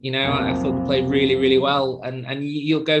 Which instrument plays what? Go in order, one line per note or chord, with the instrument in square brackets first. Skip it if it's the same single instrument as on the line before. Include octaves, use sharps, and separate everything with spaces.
[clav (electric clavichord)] B1 F2 C3 A#3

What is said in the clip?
You know, I, I thought we played really, really well, and and you- you'll go